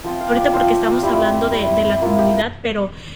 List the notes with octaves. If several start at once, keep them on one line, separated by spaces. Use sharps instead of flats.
F3 C4 F4 G5
F5
D5
F3 C4 F4 C5
F4
G3 C4 E4 G4
G3 C4 E4
A#3 E4 F4
G4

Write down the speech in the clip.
ahorita porque estamos hablando de, de la comunidad, pero